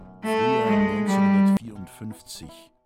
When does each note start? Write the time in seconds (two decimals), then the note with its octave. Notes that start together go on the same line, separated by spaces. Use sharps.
0.24 A3
0.65 G#3
1.06 G3